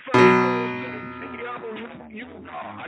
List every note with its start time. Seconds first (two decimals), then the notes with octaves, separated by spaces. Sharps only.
0.14 B2 F#3